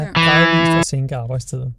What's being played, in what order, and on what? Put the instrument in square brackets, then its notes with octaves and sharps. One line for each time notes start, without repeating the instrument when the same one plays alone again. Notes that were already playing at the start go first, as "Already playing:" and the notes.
[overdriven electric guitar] E3